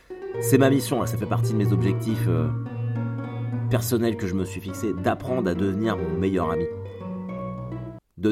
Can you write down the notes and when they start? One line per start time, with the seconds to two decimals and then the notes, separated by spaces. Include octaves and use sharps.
0.10 F#4
0.22 G4
0.34 A#2 A#4
0.63 A#3 B4
0.92 A#2 C#5
1.22 A#2 B4
1.43 G4
1.50 A#2
1.65 F#4
1.78 A#3
1.87 E4
2.08 A#2 D4
2.37 A#3 C#4
2.66 A#2 B3
2.95 A#3 C#4
3.18 C#4
3.23 A#2 B3
3.52 A#2 B3
3.81 G2
4.10 A#3
4.39 G2
4.68 G2 C#4
4.97 G2 D4
5.26 F#3 F#4
5.55 A#3 E4
5.84 F#3
5.91 A#4
5.98 G4
6.13 G2
6.42 A#3 A#4
6.71 G2
6.85 B4
7.00 F#3
7.29 B1 C#5
7.58 B1
7.72 E4